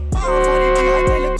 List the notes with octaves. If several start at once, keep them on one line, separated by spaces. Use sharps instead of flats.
F#4 C5